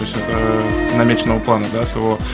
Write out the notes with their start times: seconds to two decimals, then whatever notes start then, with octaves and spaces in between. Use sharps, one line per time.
0.14 D#4 F4 D#5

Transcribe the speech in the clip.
есть, э, намеченного плана, да, своего.